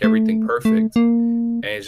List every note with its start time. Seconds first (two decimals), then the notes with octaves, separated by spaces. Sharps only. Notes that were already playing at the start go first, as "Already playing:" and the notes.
0.04 A3
0.65 A3
0.96 A#3